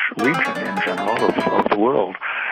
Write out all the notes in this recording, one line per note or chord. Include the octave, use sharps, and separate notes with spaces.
A#3
B3
C4
C#4
D4
E4
G#4
A4
F4
F4
E4
D#4
E4